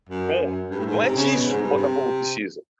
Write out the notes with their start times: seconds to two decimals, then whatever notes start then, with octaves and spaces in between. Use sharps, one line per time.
0.10 F#2
0.41 F#2
0.71 G2
0.80 A2
0.86 G#2
1.02 C3
1.17 C#3
1.32 B2
1.47 G#2
1.62 G2
1.77 C3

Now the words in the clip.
Não, não é disso que o Botafogo precisa.